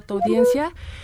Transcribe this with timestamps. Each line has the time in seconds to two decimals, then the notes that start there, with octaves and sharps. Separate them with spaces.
0.13 G4
0.20 F5
0.28 F4
0.36 B4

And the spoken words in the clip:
tu audiencia.